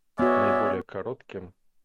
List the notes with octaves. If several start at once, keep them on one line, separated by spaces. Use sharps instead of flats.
G#3 B3 F#4 C#5 D5 E5